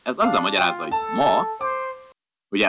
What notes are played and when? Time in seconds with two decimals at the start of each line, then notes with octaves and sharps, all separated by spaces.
0.23 D4 F5
0.58 F4 G5
0.91 A4 A5
1.60 C5 D6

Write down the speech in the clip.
ez azzal magyarázza, hogy ma Ugye